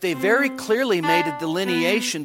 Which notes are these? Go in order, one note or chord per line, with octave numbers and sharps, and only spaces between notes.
C4
D4
B3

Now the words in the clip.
they very clearly made a delineation